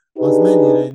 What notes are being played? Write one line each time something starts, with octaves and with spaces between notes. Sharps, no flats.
D4 D#4 G4 G#4 B4